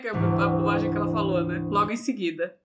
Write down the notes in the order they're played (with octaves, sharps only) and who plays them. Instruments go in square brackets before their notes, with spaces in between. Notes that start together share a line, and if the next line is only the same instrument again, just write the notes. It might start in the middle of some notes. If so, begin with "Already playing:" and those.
[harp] D2 G#2 C3 E3